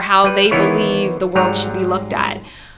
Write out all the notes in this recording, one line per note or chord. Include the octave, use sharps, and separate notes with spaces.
G3 B4
D#3 E3 B3 E4 C#5
G#2 F#3 G3 A#5